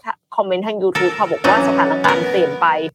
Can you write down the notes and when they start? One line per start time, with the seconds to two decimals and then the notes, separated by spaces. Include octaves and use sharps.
0.95 A4 A#4
1.44 E3 F#3 C#4 D#4 A6
2.04 B3 A#4